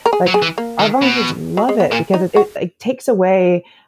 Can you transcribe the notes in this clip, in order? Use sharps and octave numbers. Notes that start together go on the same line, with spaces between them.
A#4
G#4
F#3
G#4
E3
A#3
D#3
B2
F#3
G#3
B3
A#2 A#3
D#4
F#4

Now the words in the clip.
like our volunteers love it because it, it, it takes away